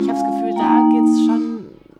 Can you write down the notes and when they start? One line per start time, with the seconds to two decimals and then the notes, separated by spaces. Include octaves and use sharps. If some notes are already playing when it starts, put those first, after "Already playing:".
Already playing: G#3 C#4 F4
0.09 F5 G#5
0.56 A#3 D#4 G5 A#5